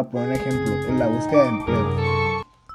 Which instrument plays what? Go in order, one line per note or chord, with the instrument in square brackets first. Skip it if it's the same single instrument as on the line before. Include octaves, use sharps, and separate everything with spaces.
[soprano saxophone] G#4
[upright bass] F#1 C4
[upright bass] G#2 E3 [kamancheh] D#4
[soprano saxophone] D6
[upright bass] F#2 C3 [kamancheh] G#4 [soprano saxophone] A#4
[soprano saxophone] A4 [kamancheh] A5 C#6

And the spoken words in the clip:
a poner un ejemplo, en la búsqueda de empleo.